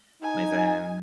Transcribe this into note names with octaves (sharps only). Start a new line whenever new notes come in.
D#4 G#5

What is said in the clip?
Mas é,